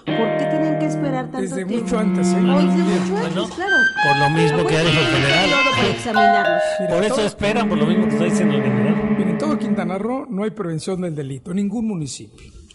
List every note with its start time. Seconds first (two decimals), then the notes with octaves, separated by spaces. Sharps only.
0.08 D#3 F#3 G3 D#4 F4
1.71 F3 F#3 F4
3.68 G6
3.98 G#5
4.37 A4
4.85 D#3
5.14 F2
5.30 F#5
5.46 C5
5.77 A#2
6.14 F5 G5 C6 F#6
6.45 D#5 E5
7.39 D3 G#3 A3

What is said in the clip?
¿Por qué tienen que esperar tanto Desde tiempo? mucho antes, ¿eh? O desde Mira, mucho bueno, antes, claro. por lo mismo que ya dijo el general. un para examinarlos. Mira, por eso todo- esperan, por lo mismo que está diciendo el general. Pero en todo Quintana Roo no hay prevención del delito, en ningún municipio.